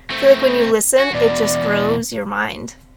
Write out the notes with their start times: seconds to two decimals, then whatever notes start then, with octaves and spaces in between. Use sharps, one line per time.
0.10 A3 C4
0.99 F#4 G#5
1.13 E2 B2 D5